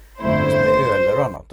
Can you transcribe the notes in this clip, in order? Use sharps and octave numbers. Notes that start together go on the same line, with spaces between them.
G1 F2 D3 A3 E4 C5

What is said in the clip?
just med öler och annat.